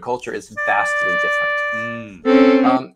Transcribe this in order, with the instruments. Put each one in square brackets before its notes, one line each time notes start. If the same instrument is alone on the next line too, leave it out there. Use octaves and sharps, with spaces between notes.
[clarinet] D5
[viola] C4 C#4 [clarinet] A4